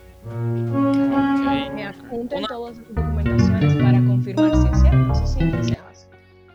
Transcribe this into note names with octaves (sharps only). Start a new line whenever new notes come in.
A#2
C#4
C#4
D#2
A#2
F#2
D3
B2
D#4
B1
C2
C3
D1
E3
A#2